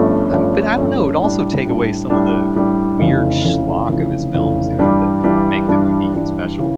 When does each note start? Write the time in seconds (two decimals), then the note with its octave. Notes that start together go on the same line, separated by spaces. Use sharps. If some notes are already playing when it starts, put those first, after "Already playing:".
Already playing: G1 G2 F3 A3 C#4
0.30 G1 G2 F3 A3 C#4
0.75 G1 G2 F3 A3 C#4
1.20 A2 G3 D4
1.65 A2 G3 D4
2.10 A2 G3 D4
2.54 A2 G3 D4
2.99 F1 F2 C#3 E3
3.44 F1 F2 C#3 E3
3.89 F1 F2 C#3 E3
4.34 F1 F2 C#3 E3
4.78 G2 E3 G3 D4
5.24 G2 E3 G3 D4
5.68 G2 E3 G3 D4
6.14 G2 E3 G3 D4
6.59 C#3 E3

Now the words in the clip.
I'm, but I don't know. It would also take away some of the weird schlock of his films, you know, Mm. that make them unique and special.